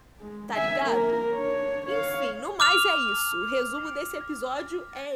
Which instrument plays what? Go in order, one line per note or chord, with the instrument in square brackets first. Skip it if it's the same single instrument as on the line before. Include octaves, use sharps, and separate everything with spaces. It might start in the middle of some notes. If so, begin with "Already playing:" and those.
[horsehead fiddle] G#3
E5 G#5
A#3 A#4
D4 C#5
C#5 F5
[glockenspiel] D6 F6 F7